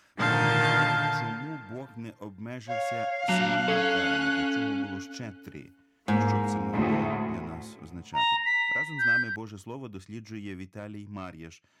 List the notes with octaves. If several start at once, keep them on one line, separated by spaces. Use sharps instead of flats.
A#2 D3 D#3 F5 A5 G6
C#5 F5
F#3 D4 A#5 F#6
C#4 A4
G#2 A#3
D2 A2
A#5
B6
G6